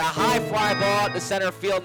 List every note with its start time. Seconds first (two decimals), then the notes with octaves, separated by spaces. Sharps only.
0.16 C3 D#3 A3 A#3 D#4 A4 E5
0.58 B2 G5 D#6 G6 A#6 C#7